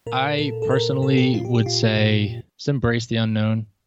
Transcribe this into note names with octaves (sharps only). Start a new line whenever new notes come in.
A#2 A#4
A#2 A4
A4
A#2 A#4
A#2 A4
G4
A#2 F4
G4
G4
A#2 F4
A#2